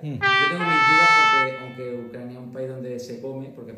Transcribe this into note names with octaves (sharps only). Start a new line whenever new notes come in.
G4
A4